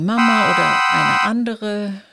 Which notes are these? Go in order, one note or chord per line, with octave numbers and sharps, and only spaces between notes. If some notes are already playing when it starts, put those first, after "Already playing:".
F#5 G5 B5 C6 D#6 E6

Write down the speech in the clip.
Mama oder eine andere